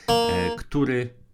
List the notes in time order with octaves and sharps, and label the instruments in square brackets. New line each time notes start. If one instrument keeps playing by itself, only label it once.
[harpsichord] A#3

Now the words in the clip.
e, który